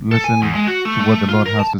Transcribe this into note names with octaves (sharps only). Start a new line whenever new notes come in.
A4
G#5
E2
G#3
F#4
A3
A3
F4
A#4
A5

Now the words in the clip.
listen to what the Lord has to